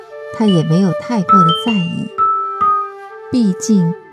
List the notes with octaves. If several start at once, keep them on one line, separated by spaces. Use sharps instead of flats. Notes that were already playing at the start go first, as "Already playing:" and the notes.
F#7
E6
G7
F7
E6
D#6